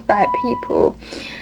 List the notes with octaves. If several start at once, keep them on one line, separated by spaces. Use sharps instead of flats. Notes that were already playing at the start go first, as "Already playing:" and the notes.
B5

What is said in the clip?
about people.